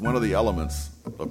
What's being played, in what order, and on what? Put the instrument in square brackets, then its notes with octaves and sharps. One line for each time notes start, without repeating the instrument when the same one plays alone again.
[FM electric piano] D2 F#5